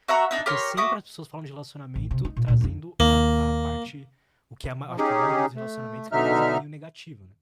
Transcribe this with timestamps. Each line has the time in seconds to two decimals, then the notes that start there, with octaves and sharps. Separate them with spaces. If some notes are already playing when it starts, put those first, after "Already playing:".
0.08 F#4 E5 F#5 A#5
0.31 D4 D#4 E5
0.46 G4 A#4 C#5 C6
0.77 F#4 E5 D6 D#6
1.95 A1
2.11 C3
2.25 D#4
2.36 A#2
2.48 D2 A#2
2.61 F2 D#4
3.00 D#2 A#3
4.86 F3
4.98 C#4 D#4 G4 G#4
5.56 A3
6.12 B2 D3 F#3 D#4 E5 F6